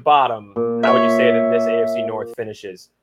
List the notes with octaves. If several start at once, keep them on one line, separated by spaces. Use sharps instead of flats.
A#2
C#5 E5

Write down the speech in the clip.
bottom, how would you say that this AFC North finishes?